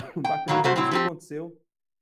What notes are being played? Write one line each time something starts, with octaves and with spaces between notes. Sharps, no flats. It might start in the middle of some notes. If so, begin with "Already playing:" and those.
G5
A2 D#3 F#3 A#3 F#4
C3 A3 F#4 C5
A2 C3 F#3 C4 E4
F3 C4 G4